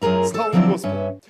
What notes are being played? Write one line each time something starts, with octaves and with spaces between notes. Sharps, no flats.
F#2 F4 G#4 A#4 A#5
A4
D3 F3 F#3 C4 E4 D5
G2 C#4 B4 E5